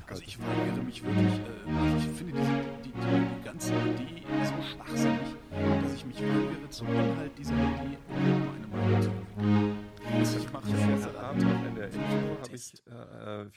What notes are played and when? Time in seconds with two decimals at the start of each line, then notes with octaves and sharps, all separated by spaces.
0.36 A#2 F#3 D#4
1.00 G#2 F#3 D#4
1.64 D#2 D#3 A#3 D#4
2.28 C#3 A#3 C#4
2.91 A#2 F#3 C#4
3.56 A#2 F#3 D#4
4.21 C#3 G#3 D#4
4.85 C#3 A#3 D#4
5.49 F#2 D#3 G#3 C#4
6.12 C#3 G#3 D#4
6.77 A#2 A#3 C#4
7.41 D#2 C#3 A#3 C#4
8.06 C#3 F#3 D#4
8.69 G#2 F#3 A#3
9.34 G#2 G#3 D#4
9.98 A#2 G#3 D#4
10.62 G#2 G#3 C#4
11.26 A#2 F#3 C#4
11.90 C#3 G#3 D#4